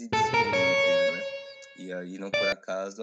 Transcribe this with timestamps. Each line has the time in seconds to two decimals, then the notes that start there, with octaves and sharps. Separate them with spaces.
0.13 A4
0.34 A#4
0.53 C#5
2.34 D5